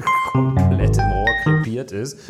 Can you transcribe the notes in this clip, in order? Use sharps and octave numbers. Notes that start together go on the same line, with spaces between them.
C6
C3
F#2
G#1
G5
A#6
D#3